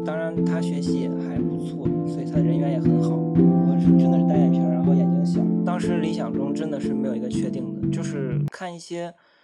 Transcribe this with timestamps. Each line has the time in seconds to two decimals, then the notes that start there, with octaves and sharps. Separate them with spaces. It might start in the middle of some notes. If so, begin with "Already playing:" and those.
Already playing: F3 C4 E4 A4
0.37 F3 C4 E4 A4
0.85 F3 C4 E4 A4
1.36 E3 B3 D4 F4
1.85 E3 B3 D4 F4
2.35 E3 B3 D4 F4
2.85 E3 B3 D4 F4
3.35 F3 C4 E4 G4
3.85 F3 C4 E4 G4
4.34 F3 C4 E4 G4
4.84 F3 C4 E4 G4
5.34 A3 D4 F4 A4
5.84 A3 D4 F4 A4
6.34 A3 D4 F4 A4
6.83 A3 D4 F4 A4
7.33 D3 G3 B3 E4
7.83 D3 G3 B3 E4
8.32 D3